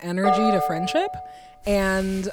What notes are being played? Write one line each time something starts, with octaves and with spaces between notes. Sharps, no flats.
A4 D5 F#5